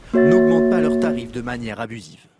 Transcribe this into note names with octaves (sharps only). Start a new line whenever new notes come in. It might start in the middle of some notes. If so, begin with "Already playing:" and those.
A#3 F#4 C#5 E5 A6